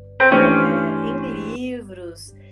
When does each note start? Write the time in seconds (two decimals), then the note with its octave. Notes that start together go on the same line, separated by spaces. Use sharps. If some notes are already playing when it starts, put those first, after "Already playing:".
0.20 C4
0.31 E3 A3 C#4 D4 G4 C5